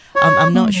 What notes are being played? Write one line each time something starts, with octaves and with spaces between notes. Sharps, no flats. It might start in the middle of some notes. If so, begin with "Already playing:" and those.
C#5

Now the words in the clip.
um, I'm not mm-hmm.